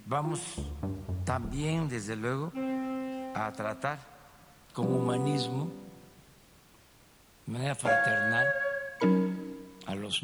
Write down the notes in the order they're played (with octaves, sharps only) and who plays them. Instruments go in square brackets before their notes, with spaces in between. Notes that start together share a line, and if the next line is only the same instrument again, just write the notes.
[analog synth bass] F3
D2
G2
F#2
D#1
[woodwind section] C4
[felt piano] F3 G3 C#4 [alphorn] B3
[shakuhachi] C#5 [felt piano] F5
[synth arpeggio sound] F#3 C#4 D#4 A#4 B5 C#7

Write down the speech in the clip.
vamos también, desde luego, a tratar con humanismo de manera fraternal a los